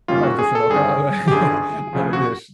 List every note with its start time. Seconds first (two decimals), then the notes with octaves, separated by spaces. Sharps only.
0.08 F#2 D#3 G3 A#3 C#4 F4
0.23 F#4
0.39 G#4
0.55 A4
0.70 G2 D#3 G3 C4 G#4
1.28 G4
1.31 G1 F#2 D3 G#4
1.93 D2 C#3 F3
2.13 F#4